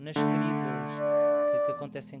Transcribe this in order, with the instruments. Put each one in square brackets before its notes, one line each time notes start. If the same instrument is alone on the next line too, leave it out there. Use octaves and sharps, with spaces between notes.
[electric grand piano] D3 A3
[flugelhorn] D5